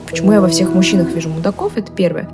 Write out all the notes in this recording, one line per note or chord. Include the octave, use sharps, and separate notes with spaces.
E3 E4
E3
F#4
C4